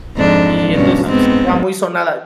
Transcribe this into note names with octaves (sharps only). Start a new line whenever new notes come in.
F2 G#2 D4
G2 B2 C#4
G#2 B3 C4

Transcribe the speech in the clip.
y entonces pues, estaba muy sonada.